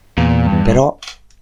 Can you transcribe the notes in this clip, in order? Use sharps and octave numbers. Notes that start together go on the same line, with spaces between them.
E2 A#2
G2
E2